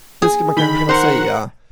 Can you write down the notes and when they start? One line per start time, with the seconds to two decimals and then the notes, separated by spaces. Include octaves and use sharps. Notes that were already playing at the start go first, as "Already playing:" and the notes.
0.22 G#4
0.57 D#3 B5 G7
0.89 A#4 C5 F#5